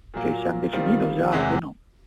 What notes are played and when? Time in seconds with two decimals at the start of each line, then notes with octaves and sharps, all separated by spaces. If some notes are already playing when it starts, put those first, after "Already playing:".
0.14 A#2 F#3 A#3
0.73 D#3 G3 C4 F4
1.32 E2 C3 E3 G#3 C#4